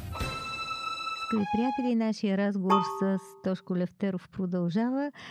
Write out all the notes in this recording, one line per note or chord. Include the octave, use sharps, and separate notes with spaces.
E6
G#5
G4 A5 A#5 C#6 D#6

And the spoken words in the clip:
Скъпи приятели, нашия разговор с Тошко Левтеров продължава.